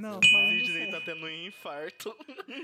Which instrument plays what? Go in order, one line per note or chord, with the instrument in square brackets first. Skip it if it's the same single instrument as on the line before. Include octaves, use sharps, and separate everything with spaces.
[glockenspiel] D#7 F#7